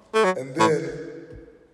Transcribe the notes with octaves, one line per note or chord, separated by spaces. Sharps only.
A3
F#3
A2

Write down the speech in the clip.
and then